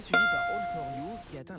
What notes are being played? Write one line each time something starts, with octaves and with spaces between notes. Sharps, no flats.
F5